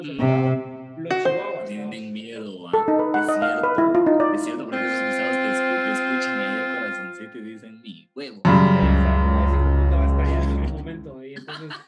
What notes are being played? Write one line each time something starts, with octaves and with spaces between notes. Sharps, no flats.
C3
F#4
C5
A4
D#4
B4
F#5
D#5
F5
B4
E4
F4
D#4
D5
C4 F4
F#2 C#3 G3
C#2